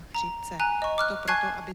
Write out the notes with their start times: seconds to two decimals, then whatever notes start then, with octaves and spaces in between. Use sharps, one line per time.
0.15 A#5
0.60 G#5 A#5 F#6
0.82 D#5 C#6
0.98 D6 F6 F#6
1.28 G#5 A5 C#6 F#6 G#6 C7